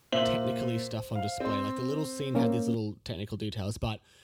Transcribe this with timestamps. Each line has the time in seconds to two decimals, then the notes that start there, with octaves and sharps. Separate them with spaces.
0.12 A#2 C5 E5 F#7
1.15 F5
1.40 C4 C6
2.35 A#3 C#4